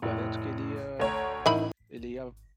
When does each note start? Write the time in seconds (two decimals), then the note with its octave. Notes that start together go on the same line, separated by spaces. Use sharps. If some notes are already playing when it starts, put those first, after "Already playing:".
0.02 F1 A2
0.99 D2 A4 C#5 A#5
1.46 A1 D#3 E4 B5 D#7